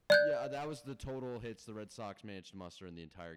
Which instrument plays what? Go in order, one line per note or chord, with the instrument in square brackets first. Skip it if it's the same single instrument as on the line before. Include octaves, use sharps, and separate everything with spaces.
[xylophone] D5 F#6 G6